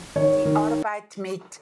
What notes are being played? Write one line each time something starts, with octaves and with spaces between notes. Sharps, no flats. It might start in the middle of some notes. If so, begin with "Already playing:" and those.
D#3 C#5
D#3